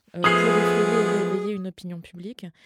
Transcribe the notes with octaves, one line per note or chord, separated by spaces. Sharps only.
F3 G#3 A3 B3 G#4 D#6 G#6 C7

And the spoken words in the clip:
pour effrayer et réveiller une opinion publique.